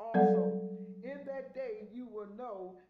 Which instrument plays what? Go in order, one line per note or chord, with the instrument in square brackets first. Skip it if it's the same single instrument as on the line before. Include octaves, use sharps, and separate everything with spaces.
[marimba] F#3 G3 B3 A4 D5 F#5